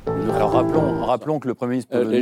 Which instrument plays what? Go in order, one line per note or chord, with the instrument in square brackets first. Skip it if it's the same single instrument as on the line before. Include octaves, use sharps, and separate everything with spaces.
[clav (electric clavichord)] A1 [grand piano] A4
[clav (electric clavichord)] A1 [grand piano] G4
[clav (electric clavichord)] A1 [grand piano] E4
[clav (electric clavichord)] A1 [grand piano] A#4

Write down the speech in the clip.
Alors rappelons, rappelons que le Premier ministre polonais...